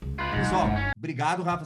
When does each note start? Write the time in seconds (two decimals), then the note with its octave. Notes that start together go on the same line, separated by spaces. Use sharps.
0.02 C#2
0.19 F4 B4
0.32 A#1 G#2 F#3
0.49 E3
0.63 G1 D4
0.76 C#4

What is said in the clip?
Pessoal, obrigado, Rafa.